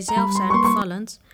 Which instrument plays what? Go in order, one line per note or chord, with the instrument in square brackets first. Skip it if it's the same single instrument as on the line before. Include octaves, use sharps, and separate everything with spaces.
[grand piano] A#5
[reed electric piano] G3 [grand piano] B5
[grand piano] C6
C#6
[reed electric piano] A#3 [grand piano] C6
[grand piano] C#6